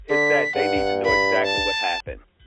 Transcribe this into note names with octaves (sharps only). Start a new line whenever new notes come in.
D3 B6
G2 F#5
B5
A5